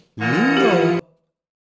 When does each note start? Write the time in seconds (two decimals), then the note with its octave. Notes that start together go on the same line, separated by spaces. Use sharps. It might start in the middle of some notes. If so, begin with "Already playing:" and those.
0.19 A#2 D3 E3 A#3 D#6 C#7
0.57 F3 E4 F4 G4